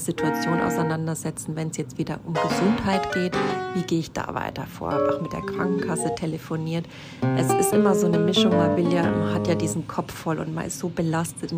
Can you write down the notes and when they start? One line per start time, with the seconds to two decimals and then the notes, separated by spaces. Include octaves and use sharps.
0.18 A#3 C#4 D#4 A#4
2.35 G#4 B4 D#5 F5 A#5 C6
2.50 D2 A#3 B3 C#4 F5
2.93 G#4 F5 G#5
3.10 D5 F#6 B6
3.32 B2 D3 G3 C4 G4 G#4
3.50 F#4
4.91 D4 G#4 C#5 D5 C#6 E6
5.19 C6
5.41 G3 G4
5.55 G3 C#4 G#4
5.78 A#3 F#4 A4
5.98 A#4 F5 G#5
7.22 C3
7.49 G4
7.72 G#3
8.13 G#3
8.36 A3
8.51 G2
8.85 C#4
9.03 G#2